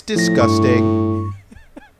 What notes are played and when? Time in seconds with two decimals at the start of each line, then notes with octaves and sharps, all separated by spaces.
0.16 A2 F3 A#6
0.40 G2 C#6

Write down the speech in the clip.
disgusting.